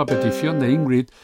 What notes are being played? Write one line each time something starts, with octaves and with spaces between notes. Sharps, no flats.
G3 C4